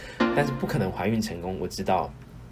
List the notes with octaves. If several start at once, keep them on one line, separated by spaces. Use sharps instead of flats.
A#3 C4 D4 F4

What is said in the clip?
但是不可能怀孕成功，我知道。